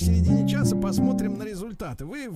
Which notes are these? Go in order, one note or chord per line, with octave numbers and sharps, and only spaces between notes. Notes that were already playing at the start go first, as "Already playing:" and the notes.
Already playing: E2 F3
C3 G3 C#4
A#2 G3 C#4
A#2 G3 C4